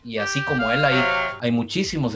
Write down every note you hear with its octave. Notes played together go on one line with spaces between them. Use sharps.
G4
F5
C3 F#3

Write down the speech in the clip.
Y así como él hay, hay muchísimos.